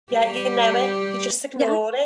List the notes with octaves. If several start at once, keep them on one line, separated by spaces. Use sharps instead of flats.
G3 G4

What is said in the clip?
Yeah, you know it. You just ignore yeah.